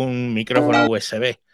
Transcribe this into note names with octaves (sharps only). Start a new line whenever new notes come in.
D3
F5 G#5 F6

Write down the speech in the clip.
micrófono USB.